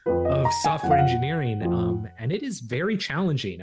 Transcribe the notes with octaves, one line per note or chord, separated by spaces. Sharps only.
F2 F3 B4
D#5
A#5
G#5
F2 F3 F#5
F5
F#5
F2 F3